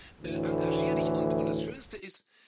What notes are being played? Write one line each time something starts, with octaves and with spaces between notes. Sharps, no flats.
D2 A2 E3